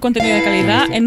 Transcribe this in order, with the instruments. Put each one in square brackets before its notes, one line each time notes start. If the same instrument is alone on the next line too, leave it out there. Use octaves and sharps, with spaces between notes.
[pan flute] E4 [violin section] A4 B4 [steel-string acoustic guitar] F5